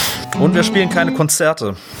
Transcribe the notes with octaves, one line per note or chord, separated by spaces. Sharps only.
B2
F#3 G#3
E2 A3
E2 B3
E2 C4